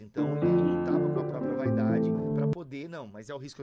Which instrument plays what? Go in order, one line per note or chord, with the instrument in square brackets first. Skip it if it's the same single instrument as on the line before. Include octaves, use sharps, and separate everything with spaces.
[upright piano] D3
F2
F3
D3
G4
C4
[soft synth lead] A2 [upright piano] G4
[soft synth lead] E3 [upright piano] A3
[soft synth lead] D3 [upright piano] A3